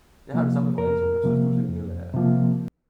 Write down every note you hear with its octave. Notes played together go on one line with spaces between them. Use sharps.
C3 F3 A#3
F2 A#4
C3 F3 A#3
F2
C3 F3 A#3